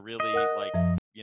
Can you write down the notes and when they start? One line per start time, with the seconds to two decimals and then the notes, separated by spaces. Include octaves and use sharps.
0.20 D#5
0.34 A#4 F#5 F#6
0.74 F#2 F3 E5